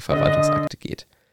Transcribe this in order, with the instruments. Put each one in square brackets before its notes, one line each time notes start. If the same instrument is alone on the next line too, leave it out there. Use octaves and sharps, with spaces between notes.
[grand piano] D3 [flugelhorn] D#5